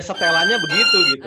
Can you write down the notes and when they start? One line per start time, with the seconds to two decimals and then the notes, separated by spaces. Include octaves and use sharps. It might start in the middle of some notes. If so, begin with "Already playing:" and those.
0.17 G6
0.72 F6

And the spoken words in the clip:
setelannya begitu gitu